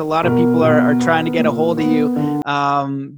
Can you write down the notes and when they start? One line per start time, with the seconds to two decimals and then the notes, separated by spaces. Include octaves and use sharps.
0.23 B2 A#4
0.62 B2
1.00 B3
1.39 A#2
1.77 B3
2.16 D3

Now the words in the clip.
A lot of people are, are trying to get a hold of you. Um,